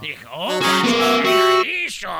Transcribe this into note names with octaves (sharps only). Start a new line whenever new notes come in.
F#3
C#4 F#4 G#4 A#5
G#3 B3 A#4
F#4 E5 G#5
F#4 G4 E5